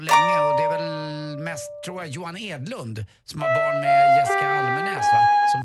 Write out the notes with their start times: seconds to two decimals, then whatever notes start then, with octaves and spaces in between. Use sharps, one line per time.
0.09 D5 A#5 D6
3.41 E5
3.84 F5
4.27 G4
4.99 G#5